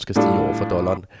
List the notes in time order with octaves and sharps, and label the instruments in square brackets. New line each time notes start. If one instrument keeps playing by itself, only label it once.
[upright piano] A2 G3 D4 F4 A4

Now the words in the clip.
skal stige over for dollaren,